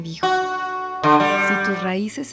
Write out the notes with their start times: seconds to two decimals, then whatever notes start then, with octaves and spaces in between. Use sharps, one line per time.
0.23 F#4
1.03 D3
1.20 G3